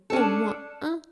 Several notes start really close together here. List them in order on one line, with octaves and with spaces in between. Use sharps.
A4 C#4 D4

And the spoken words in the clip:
au moins un